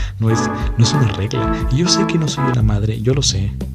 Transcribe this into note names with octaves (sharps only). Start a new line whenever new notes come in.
B2 A3 D4 G#4
B2 A3 D4 G#4
E3 A3 E4
E3 A3 E4
B2 B3 E4 G#4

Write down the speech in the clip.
No es, no es una regla. Y yo sé que no soy una madre, yo lo sé.